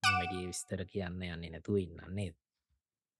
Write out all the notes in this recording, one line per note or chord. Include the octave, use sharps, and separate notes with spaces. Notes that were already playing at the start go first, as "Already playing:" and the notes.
F#5 D6 D7 E7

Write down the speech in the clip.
වැඩිය විස්තර කියන්න යන්නේ නැතුව ඉන්නන්නේ.